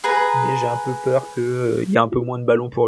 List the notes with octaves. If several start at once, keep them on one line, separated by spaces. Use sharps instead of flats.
G#4 B4 A#5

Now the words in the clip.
Mais j'ai un peu peur qu'il euh, y ait un peu moins de ballons pour